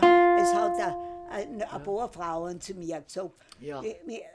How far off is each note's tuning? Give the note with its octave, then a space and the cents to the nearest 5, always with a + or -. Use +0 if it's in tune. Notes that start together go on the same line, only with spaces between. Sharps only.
F4 +0